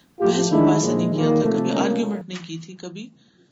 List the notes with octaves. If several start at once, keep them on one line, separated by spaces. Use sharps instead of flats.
A2 F3 A3 F4 G4
D#3 G#3 D4 E4
A#2 F3 G#3
D#3 G3 A#3
C3 F3 A3
B2 G3 A#3 C#4 D#4